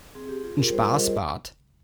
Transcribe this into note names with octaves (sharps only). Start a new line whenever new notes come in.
C4 G#4
G4
F4 G#4
A#4
G3 C5
D#5
G3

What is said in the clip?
ein Spaßbad.